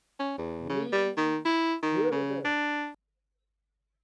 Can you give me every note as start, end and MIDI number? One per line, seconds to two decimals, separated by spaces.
0.19 0.38 61
0.38 0.67 40
0.70 0.84 49
0.93 1.10 55
1.17 1.38 51
1.45 1.75 64
1.83 2.09 51
2.12 2.39 49
2.45 2.90 62